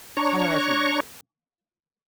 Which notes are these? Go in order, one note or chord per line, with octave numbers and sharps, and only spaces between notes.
D4 C#5 A#5 C#6